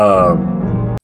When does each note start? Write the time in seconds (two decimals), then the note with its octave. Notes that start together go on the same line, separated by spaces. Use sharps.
0.13 C#2 C3 E3 F#3 A#3
0.59 F1 B1 A#2 D#3 G3 G#3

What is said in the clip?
Um,